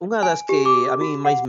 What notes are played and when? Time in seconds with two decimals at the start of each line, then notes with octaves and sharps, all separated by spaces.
0.23 G#5
0.49 G4
0.65 D6
1.01 F#4
1.25 F#5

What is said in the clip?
unha das que a mí máis